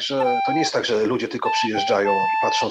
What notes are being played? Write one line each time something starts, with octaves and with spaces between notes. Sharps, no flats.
A5
G5
A5
G5
A5